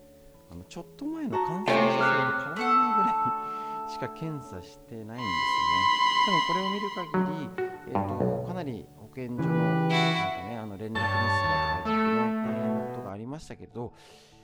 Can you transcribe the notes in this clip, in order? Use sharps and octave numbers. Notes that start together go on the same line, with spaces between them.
F#4 A5 A#5
C3 A3 C#4 F4
G#4 D6 F6 F#6
A3 A4 F#5
B5 C6
F#3
F#4
G2
B1
C#3 E3 G4 B4
E4 F#4
G2 G4 C#5 A5
D#2
A3 A4
B2